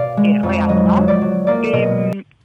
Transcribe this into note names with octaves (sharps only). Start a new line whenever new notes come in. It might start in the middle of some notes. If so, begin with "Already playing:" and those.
Already playing: B2 D5 F5
G#3
F2
F#3 D#5
F#3
D5
F#3
A#3 D5
B2 D#5